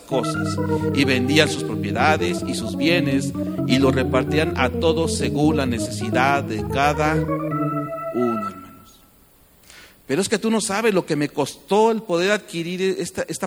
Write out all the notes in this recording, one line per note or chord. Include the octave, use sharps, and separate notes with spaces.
D#3 E5
E5
G2 F5
E5
D#3 B4
A#4
G2 A#4
A4
G2 G4
D#3
D#3
G2
F#2 F4
G4
F#2 A4
E4
F#2 E4
E4
F#2
C#4
C#3
F#2
F#2 D4
D#4
C#3 E4
E4
F2 F4
F#4
D3
G4
F2 F#4
F4
F2
B3
F2 A#3
A#3
F2
A3
D3 G#3
F2 A#3
G#2
D#4
G#2
F#4
E3 E4
F4
G#2
D#2 G#4
A4
D#2 B4
A#4
D#3 B4
A#4
B4
D#3 C#5
D5
D3 E5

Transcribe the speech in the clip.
cosas y vendían sus propiedades y sus bienes y lo repartían a todos según la necesidad de cada uno, hermanos. Pero es que tú no sabes lo que me costó el poder adquirir esta, esta